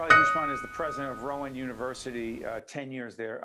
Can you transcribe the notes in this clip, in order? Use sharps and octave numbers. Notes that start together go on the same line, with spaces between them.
D#6 F#6 A#6 C#7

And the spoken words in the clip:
Ali Houshmand is the president of Rowan University, uh, 10 years there.